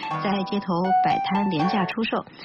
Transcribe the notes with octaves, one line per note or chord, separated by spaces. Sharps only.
A5
D#3 G3 B3 G5
F#5
G5
A5
B2 F#3 A3 G5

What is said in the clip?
在街头摆摊廉价出售。